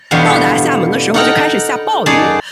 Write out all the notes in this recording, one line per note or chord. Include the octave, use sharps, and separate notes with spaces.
E2 B2 D3 F3 G3
D#4 A4 A#4 F#5 G5 A#5
F#2 D#4 G#4 D5 A5